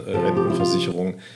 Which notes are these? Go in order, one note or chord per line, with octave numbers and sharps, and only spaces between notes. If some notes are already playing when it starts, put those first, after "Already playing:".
C3 F3 A4
G4
E4
F4